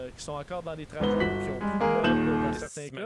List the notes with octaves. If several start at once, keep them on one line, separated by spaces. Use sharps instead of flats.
G#1 G#2 B3 G7
G1 F#4 B6 F#7
G3 G#3
G#3 A#3 G#4 A#4
D#1 D#2 D#3 G6 E7 F#7